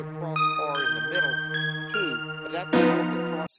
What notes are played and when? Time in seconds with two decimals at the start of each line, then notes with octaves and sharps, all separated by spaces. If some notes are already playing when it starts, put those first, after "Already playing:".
Already playing: D#3
0.36 D#6
0.75 G6
1.15 G6
1.54 G#6
1.94 F6
2.73 F3 B3 D#4